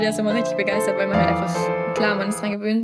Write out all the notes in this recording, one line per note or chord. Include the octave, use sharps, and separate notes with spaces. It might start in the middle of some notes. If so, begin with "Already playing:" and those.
Already playing: F2 D3 F3 E5 G#5
C5 E5
A4 C5
F2 E3 D5 F5
A4 C5
G#4 B4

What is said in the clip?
der ist immer richtig begeistert, weil man halt einfach, klar, man ist dran gewöhnt,